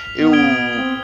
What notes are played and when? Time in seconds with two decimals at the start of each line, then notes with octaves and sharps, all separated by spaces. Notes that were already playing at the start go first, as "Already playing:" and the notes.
Already playing: F6 B6 F7
0.18 B3
0.32 D#6 G#6 D7 G7
0.75 C4